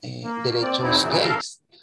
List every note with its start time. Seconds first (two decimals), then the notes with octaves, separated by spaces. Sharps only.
0.23 A#3
0.46 B2
0.62 C4 D5
0.82 E2 B2 C4 D#4 E4
1.02 F#2 A#2 C#3 E3
1.22 A4 A#4 F5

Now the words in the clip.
eh, derechos gays,